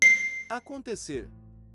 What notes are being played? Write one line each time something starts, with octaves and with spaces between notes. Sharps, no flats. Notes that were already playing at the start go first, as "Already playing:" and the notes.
C7